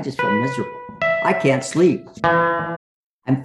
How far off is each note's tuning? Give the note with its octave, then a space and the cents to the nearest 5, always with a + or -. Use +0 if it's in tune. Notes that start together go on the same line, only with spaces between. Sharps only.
B4 -10
E5 +0
E3 +35